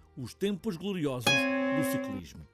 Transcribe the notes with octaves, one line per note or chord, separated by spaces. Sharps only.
C4 C#5 G#5